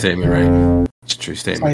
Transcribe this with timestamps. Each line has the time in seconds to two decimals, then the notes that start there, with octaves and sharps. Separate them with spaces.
0.23 F1 F2 D3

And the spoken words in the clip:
statement, right? It's a true statement.